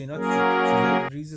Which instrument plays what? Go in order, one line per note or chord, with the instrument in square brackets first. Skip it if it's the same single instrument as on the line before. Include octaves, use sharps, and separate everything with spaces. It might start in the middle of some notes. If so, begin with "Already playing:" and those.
[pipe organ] F#3 A#3 C#4 G#4 A#4